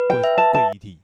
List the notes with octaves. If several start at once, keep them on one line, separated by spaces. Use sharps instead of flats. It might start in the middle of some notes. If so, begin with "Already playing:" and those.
Already playing: B4
G5
E5
A5
A5